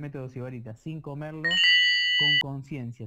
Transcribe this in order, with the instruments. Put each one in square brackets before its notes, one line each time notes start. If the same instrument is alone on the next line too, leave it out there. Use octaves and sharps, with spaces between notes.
[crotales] A#6
F#7
F7
B6